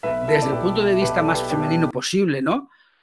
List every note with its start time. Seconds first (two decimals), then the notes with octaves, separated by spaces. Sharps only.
0.03 B1 B2 B4 E5
0.28 E4 A4
0.42 D5
0.52 B1 B2 G4 B4
1.01 B1 B2 G4 B4
1.18 A4 D5
1.34 G4 B4
1.50 B1 B2 D4 G4
1.67 D4